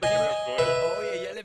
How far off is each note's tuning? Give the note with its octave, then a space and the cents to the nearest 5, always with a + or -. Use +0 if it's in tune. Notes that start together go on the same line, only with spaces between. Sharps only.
D#5 +0 G#5 -5
B4 +0 E5 +0